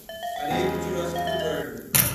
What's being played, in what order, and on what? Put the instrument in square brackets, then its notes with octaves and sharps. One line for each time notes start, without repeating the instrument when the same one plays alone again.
[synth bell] E5
F5
F#5
[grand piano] E2 C#3 F3 G#3 [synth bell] G5
[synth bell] F5
E5
D#5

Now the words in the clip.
unable to rescue the burden.